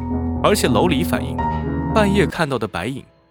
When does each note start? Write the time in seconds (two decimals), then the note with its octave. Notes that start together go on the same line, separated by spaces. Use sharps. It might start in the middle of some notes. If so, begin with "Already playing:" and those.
Already playing: E1 E2 B2 A#5
0.10 E2 B2
0.36 E1
0.62 E2
0.67 B2
0.88 E1
1.13 E2 B2
1.38 D#2 A#5
1.63 C#3 E3
1.90 D#2
2.15 E3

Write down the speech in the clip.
而且，老李反映，半夜看到的白影，